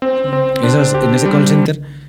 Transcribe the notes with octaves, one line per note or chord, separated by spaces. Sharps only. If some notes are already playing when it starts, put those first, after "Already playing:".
C4
C4
D4
G4
G3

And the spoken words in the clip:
esas, en ese call center